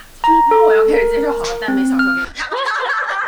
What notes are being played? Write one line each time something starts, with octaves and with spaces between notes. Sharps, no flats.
A#5
A4
A#4
C4
F6